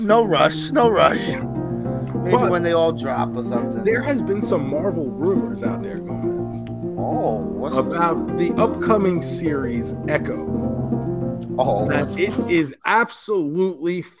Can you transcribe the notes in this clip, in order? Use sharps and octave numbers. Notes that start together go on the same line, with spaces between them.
D#3 A#3
D#3
D#3
D#3
D#3
F2
D#3
G3 A#3
A#2 C4
C2
F3 D#4
A#2
C2 C4
C2
C2 A#3
A#2
A#1
A#1
A#1
A#2
A#1
A#2
A#2
G3
A#3
A#2 C4
G3
A#1 C4
A#2
A#1 D#4
A#1
A#3
A#1 C4
G3
D#4
A#1 C4
A#2
G3
A#1
A#2 A#3
G3
A#1 A#3
G3
F3
A#1
F3 F4
A#1
A#1
A#1
F3
A#1
D#3 D#4
D#2
G3
D#2
G3 C4
D#4
G3 C4
G3 D#4
F4
D#2 D#4
F3 G4
F3
A#3
F2 C4
F3 D#4
F4
F2 G4
F3
C3
F3
F1 A#4
G4
F1 A#4
D#2 G4
F1 G4
D#3 F4
D#2
D#2 G4
F1
A#3
A#2 C4
C2
C2 A#3
F3
A#2 C4
A#2
F3
C2
G1 C4
G3
G3
G1
C4
A#3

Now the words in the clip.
No rush, no rush. Maybe but when they all drop or something. There has been some Marvel rumors out there, Gomez. Oh, what's, about what's the upcoming series Echo. Oh, that it is absolutely